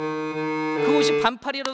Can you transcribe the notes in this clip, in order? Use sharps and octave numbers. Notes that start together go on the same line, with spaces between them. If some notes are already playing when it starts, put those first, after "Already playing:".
Already playing: D#3
D#3
D3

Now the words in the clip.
그 옷이 반팔이라도